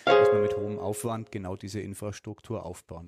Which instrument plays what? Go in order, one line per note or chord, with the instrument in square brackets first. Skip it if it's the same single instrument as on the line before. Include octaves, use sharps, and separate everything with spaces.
[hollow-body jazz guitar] G#4 C5 C#5 F5